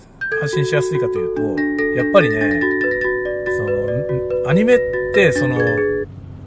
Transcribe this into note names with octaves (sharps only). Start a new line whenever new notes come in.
G6
A4 G#6
F#4
F#4
F#4
A4
D4
D4 A#6
A4 A#6
D4 A#6
A4 A6
A#6
D4 A6
A#6
F#4 A6
A#6
B4 A6
A#6
F#4 A6
D5
F#4 A6
B4
D5
F#4
B4
B4
B4 A#6
F#4 A6
B4 A#6
D4 A6
G#4 G#6
A6
G#4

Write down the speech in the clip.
発信しやすいかというと、やっぱりね、その、アニメって、その、